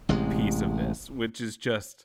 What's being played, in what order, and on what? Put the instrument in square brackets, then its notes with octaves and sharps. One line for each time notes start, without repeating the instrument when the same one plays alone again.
[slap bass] A1 C3 G#3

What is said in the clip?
piece of this, which is just